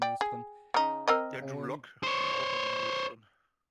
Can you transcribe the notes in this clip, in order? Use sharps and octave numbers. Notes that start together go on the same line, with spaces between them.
D5 G5
G#4
C#3 D#4
C4 A#4 D#5
C5 C#5